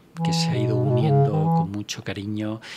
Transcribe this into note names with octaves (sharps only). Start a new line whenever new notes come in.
E3
B2
C#3
B2
D#3
C#3
D#3
E3